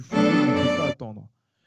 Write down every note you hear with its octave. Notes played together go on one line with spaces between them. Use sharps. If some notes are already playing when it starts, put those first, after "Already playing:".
F#3 G3 A3 B3 D4 A4
F#2 D5